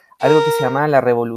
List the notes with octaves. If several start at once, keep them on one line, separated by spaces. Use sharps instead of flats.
A#4